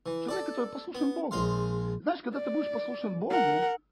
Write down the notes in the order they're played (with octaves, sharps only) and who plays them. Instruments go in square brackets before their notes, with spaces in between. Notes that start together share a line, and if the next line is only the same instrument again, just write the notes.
[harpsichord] E3
A4 D5
B3
A#1 G#3 F5 C6
[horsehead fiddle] D5
A#4 F#5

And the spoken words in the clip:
человек, который послушен Богу. Знаешь, когда ты будешь послушен Богу,